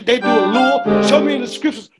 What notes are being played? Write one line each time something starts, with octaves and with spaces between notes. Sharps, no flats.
G3 D4 G5
F5
D3 G#3 C4 G4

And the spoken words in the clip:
they do a lure. Show me in the scriptures